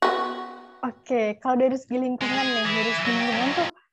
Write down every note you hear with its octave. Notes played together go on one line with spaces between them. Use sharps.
B3 F#4
G#3
G#4
E3 E4
F#3
G4
F2 F#3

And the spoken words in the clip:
Oke, kalau dari segi lingkungan nih, dari segi lingkungan tuh